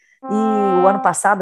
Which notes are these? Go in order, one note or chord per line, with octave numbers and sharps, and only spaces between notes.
C4